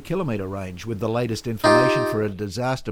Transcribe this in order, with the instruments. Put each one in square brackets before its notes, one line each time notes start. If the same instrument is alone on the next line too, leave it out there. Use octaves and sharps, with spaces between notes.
[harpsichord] D#4 F4 G4